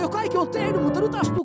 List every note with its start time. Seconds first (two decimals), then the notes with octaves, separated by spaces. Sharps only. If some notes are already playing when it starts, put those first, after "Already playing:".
Already playing: G#1 G#2 F3 C5
0.23 B4
0.55 E1 D2 D3 C5
0.67 C#5
0.77 C#5
0.88 D5
1.22 A2